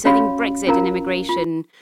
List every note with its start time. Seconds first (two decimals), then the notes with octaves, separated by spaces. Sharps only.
0.05 C#4 F#4 C#5 F5 B5
0.67 C#4 F4 A#4 F5 A#5
1.29 F4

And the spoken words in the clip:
So I think Brexit and immigration